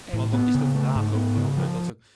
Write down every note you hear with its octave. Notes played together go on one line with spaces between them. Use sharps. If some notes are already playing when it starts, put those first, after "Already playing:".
A2
B3
C#3
A3
G#2
B3
C#3
F3